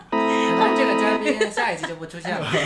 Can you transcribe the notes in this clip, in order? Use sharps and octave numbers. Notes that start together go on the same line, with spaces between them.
A3 C4 E4 A#5 B5 D#6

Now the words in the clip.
可能这个嘉宾下一期就不出现了。